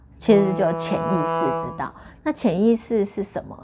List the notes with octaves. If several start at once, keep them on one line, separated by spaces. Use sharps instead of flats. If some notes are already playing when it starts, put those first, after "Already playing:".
E3